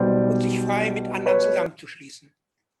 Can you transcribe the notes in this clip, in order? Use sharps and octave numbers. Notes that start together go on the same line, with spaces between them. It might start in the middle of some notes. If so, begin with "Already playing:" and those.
Already playing: B1 B2 G3 C5 D5
B4 C#5